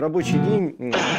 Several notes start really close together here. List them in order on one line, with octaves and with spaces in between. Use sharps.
B2 A#3 F#3 D3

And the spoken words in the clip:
рабочий день